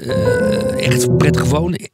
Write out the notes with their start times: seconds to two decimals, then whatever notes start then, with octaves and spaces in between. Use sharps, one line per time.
0.09 C5
0.16 F2
0.25 B4
0.40 G#3 C5
0.56 C5
0.63 C4
0.71 C5
0.86 B2
1.10 E2
1.33 B3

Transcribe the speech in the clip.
Uh, echt prettig wonen.